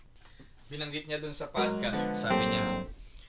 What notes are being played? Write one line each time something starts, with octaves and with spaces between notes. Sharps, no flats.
F#3 G#3 A#4
D3 F3 B3
A1 G2 F#3 A#3 C4 G4 A4 G5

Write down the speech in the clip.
binanggit niya dun sa podcast, sabi niya,